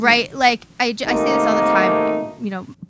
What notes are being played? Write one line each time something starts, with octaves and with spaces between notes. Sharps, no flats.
G#1 C3 A3 A#3 D#4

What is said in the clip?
right, like I, I say this all the time. You know,